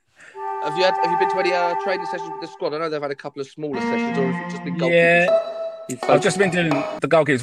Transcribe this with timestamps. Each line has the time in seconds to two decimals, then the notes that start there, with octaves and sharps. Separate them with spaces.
0.34 G4 A5
3.74 A#3
4.11 F3
5.28 E5
6.03 F#4
6.43 F#5
6.71 D#4